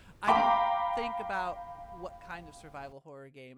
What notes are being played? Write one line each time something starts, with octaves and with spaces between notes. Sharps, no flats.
F5 G5 A#5 B5 D6